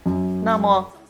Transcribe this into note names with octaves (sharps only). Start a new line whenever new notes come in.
F#2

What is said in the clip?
那么